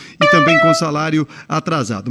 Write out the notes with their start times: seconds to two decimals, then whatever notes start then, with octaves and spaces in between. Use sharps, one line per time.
0.21 D5
0.48 E5